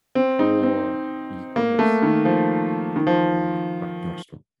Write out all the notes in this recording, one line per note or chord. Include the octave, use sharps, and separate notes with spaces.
C4
D#4
C4
A#3
A3
D#3
F3
D#3
F3